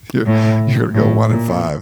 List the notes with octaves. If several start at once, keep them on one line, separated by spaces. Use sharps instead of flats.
A2
A2
A#2